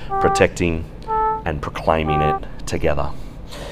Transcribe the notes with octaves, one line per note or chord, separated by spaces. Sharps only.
G4
A4
G4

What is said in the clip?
protecting and proclaiming it together.